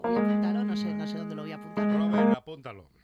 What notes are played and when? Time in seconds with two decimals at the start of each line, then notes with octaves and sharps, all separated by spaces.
0.04 A#3
0.16 G#3
1.77 G#3
2.13 G#3
2.18 A#3